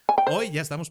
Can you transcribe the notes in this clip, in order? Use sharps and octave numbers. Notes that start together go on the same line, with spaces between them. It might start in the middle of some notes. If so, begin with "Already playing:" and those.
G#5
G5
C5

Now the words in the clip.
Hoy ya estamos